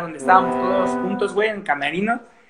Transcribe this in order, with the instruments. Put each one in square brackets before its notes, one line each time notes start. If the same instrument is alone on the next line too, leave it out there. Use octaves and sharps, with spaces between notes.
[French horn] C3 [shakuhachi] B3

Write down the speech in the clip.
donde estábamos todos juntos, güey, en camerino.